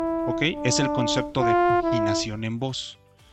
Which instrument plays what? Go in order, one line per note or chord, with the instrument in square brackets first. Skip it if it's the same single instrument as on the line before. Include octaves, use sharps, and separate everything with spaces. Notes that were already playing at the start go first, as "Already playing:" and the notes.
Already playing: [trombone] E4
D4
F4
E4